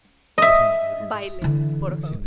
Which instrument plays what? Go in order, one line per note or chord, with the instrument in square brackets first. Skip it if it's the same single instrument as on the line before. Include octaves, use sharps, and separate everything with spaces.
[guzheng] D#5 E5
[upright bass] D3 E3